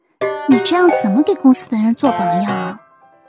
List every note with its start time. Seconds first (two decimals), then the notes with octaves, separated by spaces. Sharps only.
0.21 D4 F#4 G4 D#5
0.51 D#4 F#4 G4 C#6
0.89 C5 D#5 G5
2.04 F3 A3
2.48 D#3 C#4 F#4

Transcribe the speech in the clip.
你这样怎么给公司的人做榜样啊？